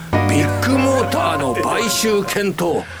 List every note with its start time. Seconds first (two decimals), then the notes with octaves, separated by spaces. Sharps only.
0.13 G2 A#3 D4 F#4 D#5 B5
0.69 G3 B3 C#4 C#5 F5 C6
1.81 F6